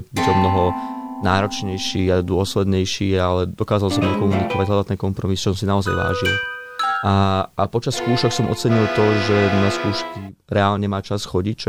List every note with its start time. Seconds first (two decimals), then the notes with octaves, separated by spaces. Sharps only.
0.16 A3 B3 C4
3.90 G3 A#3 D4
4.02 D4 E4 C5 C#5 D#5
4.14 G#3
4.30 C2 D#3 F3 G3 A3 F5
4.50 B4 G5
5.85 B4 D#6 F#6
6.25 G6 D7 F#7
6.79 G5 E6 F6 G#6
7.94 B3 F4 A4
8.69 F3 B3 E4 F4 G#4 E5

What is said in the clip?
byť o mnoho náročnejší a dôslednejší, ale dokázal som mnou komunikovať, hľadať ten kompromis, čo som si naozaj vážil. A, a počas skúšok som ocenil to, že na skúšky reálne má čas chodiť, čo